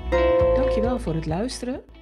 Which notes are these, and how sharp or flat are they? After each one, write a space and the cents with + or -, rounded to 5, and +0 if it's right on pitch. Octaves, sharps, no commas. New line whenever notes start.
F4 +0 C5 -15 A#5 +10